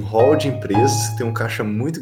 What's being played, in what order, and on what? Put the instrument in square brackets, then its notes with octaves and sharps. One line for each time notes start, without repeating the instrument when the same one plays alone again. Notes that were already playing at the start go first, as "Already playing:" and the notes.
Already playing: [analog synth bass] G#2
[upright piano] D#5
[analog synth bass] A2 [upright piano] G#5